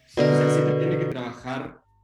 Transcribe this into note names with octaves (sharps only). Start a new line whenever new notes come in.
B2 D3 A#4